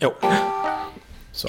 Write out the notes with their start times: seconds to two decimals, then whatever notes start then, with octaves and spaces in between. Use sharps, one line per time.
0.23 F3 G3 A#3 G4 G5 A5
0.64 D#4 D#5 F#5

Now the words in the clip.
Jo. Så.